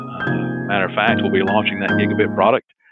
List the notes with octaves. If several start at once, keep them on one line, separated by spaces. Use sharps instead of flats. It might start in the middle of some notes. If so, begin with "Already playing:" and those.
Already playing: C3 A#3 D#6
G6
C3 F3 A#3 D#4 G#6
G#2 F3 A#3 D#4 G6
G#6
G#2 F3 A#3 D#4 G6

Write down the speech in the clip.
Uh, matter of fact, we'll be launching that gigabit product